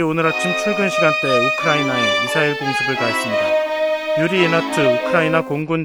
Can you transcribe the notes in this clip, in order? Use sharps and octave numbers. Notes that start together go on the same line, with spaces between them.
C4 D#4 F#4 A4 D#5 D#6
D#5 D#6
D#5 D#6
C#4 E4 G4 D5 D6
D5 D6
A4 A5
G#4 G#5
C4 D#4 E4 F#4 E5
D#4 D#5
D#4 D#5
A3 C#4 E4 F#4 A4 E5
D#4 D#5
C4 C5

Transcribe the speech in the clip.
오늘 아침 출근 시간대에 우크라이나에 미사일 공습을 가했습니다. 유리 이나트 우크라이나 공군